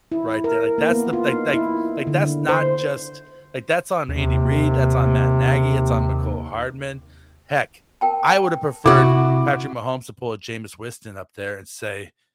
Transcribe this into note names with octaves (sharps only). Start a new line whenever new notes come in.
E4
A#4
A#3
B3
F4
D#4
E4
D3
C5
D#2 C3
A#4 G5 A5
C3 E4 F#4 D6